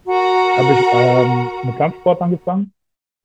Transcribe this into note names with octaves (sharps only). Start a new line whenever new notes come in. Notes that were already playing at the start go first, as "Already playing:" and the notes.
F#4 A#4 A#5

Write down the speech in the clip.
habe ich ähm, mit Kampfsport angefangen.